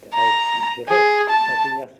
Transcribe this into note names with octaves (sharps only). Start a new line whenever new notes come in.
A#5
G#4
A5